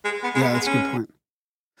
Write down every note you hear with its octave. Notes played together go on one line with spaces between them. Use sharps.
G#3
B3
G#3
B3
G#3
C#4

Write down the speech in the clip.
Yeah, that's a good point.